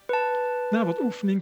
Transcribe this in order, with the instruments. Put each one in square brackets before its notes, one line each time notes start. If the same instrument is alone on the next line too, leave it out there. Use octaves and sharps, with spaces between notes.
[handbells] B4 A5